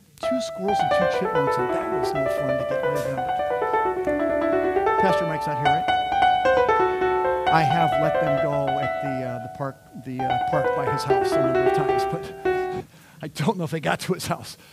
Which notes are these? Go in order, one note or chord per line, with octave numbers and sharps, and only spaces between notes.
E5
G5
F#5
D5
C5
B4
A4
B4
A4
F#4
E4
E4
F#4
G4
E5
D5
D5
D5
D5
C5
B4
D5
C5
F#5
F#5
D5
B4
A4
A4
F#4
F#4
D4
E4
D4
E4
F#4
F#4
G4
A4
A4
D5
F#5
F#5
G5
F#5
C5
B4
A4
F#4
F#4
C5
F#5
G5
F#5
F#5
E5
D5
C5
E5
E5
E5
F#5
E5
F#5
G5
F#5
F#5
C5
B4
A4
G4
F#4
E4
E4
F#4
G4
G4
F#4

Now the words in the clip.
two squirrels and two chipmunks, and that was no fun to get rid of them. But Pastor Mike's not here, right? Okay. I have let them go at the uh, the park the uh, park by his house a number of times, but. I don't know if they got to his house.